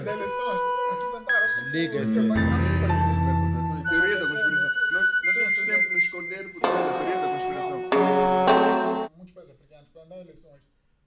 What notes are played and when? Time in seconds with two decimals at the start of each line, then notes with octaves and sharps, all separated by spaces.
0.08 B4
1.29 G#6
1.96 A2
2.35 C2 F2 C3 D#3 E3 A6
2.89 A5
3.85 F#6
5.24 C7
6.64 F3 F#4
7.92 C#3 F#3
8.47 A3 C4